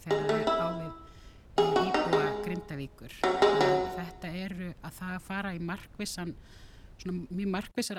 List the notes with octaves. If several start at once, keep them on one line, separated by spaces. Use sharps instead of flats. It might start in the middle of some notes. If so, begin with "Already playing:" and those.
G#3
A3
E4
G#4
F#4
D#4
G#3
F#3
G#3
F#3